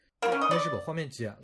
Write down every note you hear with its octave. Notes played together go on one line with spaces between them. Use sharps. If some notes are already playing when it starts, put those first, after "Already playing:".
A#3
C#4
D#5
D5